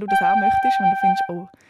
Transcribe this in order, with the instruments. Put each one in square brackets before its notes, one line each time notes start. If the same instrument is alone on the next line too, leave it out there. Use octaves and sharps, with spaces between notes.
[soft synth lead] G5